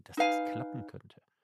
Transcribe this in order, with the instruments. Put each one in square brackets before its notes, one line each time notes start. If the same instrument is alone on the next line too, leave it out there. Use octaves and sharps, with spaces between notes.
[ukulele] D#4 B4 F5 G#5